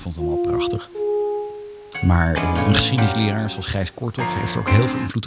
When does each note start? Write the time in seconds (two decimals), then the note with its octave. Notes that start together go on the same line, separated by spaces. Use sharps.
0.20 F4
0.95 G#4
1.94 C#5 F#5
2.36 E3 G#3 B3 C#4 D4
2.55 A2 F4 C#5
2.98 F#3 G3 F4 G4 A#4 F#5
4.18 G1 F3 A#5 C7
4.67 D2 C4 D4 C6 C7 D7